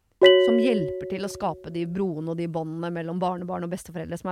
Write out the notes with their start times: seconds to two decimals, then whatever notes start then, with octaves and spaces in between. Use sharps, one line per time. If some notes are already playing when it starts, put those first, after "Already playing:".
0.22 F#4 C#5 B6 F#7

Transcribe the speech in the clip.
som hjelper til å skape de broene og de båndene mellom barnebarn og besteforeldre, som,